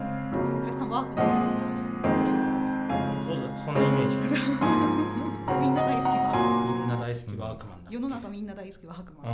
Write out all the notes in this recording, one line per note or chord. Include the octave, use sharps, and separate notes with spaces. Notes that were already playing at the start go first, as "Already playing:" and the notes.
Already playing: C#3 G#3 C4 F5
F2 C#3 F#3 A#3
A#2 F3 G#3 C4 D#5 F#5
F2 D#3 G#3 C4
F2 C#3 G#3 F5 G#5
C#3 G#3 C4
G#2 F3 A#3 G#5 C6
C#3 F#3 C4 F#5 A#5
D#5 F#5
F#5 A#5
A#2 F#3 A#3 G#5 C6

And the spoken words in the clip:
林さん、ワークマンの話好きですよね。そうだそんなイメージみんな大好きワークマみン。んな大好きワークマンだっけ世の中みんな大好きワークうマン。